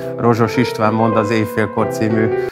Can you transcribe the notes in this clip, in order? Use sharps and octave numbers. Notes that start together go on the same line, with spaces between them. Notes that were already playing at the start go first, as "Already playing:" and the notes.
Already playing: C3 E3
A4
A#4
A#2 B4
C5
B4
C3 E3 G4
F#4
G4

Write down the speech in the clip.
Rozsos István mond az Éjfélkor című